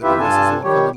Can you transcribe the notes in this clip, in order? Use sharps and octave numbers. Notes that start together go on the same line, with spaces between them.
F2 E4 F4 G4 B4 E5
G2 D4 F4 A4 G#5 A5
D#3 G3 G4 C#5